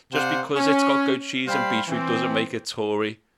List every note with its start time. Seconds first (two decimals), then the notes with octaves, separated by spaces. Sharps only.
0.13 C3 C5 D5 F5 F#5
0.54 C#4
1.47 G3 C5 F5 G5 B5
1.88 E3 C4